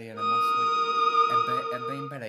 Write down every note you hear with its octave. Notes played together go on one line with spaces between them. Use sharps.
A#4 D#6